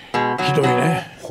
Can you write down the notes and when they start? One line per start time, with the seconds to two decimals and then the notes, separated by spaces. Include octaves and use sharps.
0.14 B2 G#3
0.38 B2 F#3
0.63 B2 F#3